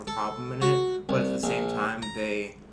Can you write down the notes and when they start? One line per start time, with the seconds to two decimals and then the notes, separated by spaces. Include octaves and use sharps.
0.07 A4
0.62 F#4
1.09 C2
1.43 A#1
2.02 A#5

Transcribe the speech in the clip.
a problem in it. But at the same time, they